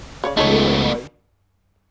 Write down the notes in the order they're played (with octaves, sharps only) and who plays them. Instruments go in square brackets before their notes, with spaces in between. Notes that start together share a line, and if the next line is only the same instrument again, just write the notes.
[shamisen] C#3 C#5 D5
[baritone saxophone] C#2 [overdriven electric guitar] A3 B3 [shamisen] D#4 A4 C#5